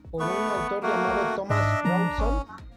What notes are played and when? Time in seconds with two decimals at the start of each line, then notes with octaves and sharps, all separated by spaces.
0.20 A3 B3 B4 C#6
0.83 A3 A#3 F#4
1.50 G#2 D4 D#5 E5
1.85 F3 A#5
2.18 G#1 C#4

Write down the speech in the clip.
por un autor llamado Thomas Rawson,